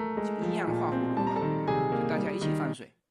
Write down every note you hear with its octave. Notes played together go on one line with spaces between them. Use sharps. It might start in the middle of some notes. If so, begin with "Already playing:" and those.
Already playing: A3 A#4 A#5
G#3
F3
A#2
C4
G3 A5
A#5
A4 A5
D#3
C3 G#4 G#5
A#3
G3
D#3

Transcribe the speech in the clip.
就一样画葫芦嘛，就大家一起放水。